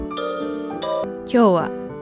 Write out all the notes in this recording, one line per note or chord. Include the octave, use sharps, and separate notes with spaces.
A#4 C5 D5 D#6 F6
C5 C#5 D#5 B5 D6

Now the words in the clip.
今日は